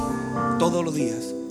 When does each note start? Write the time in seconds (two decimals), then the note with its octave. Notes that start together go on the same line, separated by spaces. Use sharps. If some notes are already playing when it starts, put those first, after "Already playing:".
Already playing: A#3 D4
0.08 C3 E3
0.36 E2 A#3 D4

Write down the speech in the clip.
Todos los días